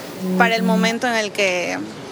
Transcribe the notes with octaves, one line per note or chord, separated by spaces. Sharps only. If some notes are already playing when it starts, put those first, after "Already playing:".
F#3
F#3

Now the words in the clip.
para el momento en el que